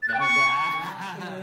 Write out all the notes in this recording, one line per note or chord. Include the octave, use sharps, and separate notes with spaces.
A6
F#6
G5
C#6